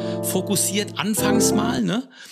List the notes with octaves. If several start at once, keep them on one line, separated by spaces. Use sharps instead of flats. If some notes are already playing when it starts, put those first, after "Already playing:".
Already playing: A2 F3 A3 D5
F2 C3 E3 G3 B4
G4
A4
F4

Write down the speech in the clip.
fokussiert, anfangs mal, ne?